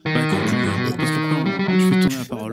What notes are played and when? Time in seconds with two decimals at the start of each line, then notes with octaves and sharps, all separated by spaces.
0.06 D#3
0.32 G2
0.42 A2
0.53 B2
0.64 G2
0.76 B2
0.99 D#3
1.46 G3
1.59 G3
1.68 F#3
1.92 F#3